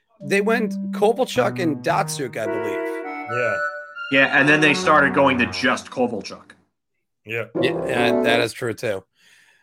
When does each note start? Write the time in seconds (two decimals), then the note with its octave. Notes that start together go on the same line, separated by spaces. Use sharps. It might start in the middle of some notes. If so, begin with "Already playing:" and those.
0.22 G3
1.36 B2
1.90 D#3
2.43 E4 F#4 A#4 E5
3.04 D4 F#5 E6
3.27 D5 E6 F#6
3.95 F6
4.37 F#3
4.81 F#2
7.55 G2 E3 F4 C#5
7.74 C2
7.96 D3 B3 C#4 F#4
8.09 A3
8.26 D4 B4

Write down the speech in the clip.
They went Kovalchuk and Datsyuk, I believe. Yeah. Yeah, and then they started going to just Kovalchuk. Yeah. Yeah, uh, that is true too.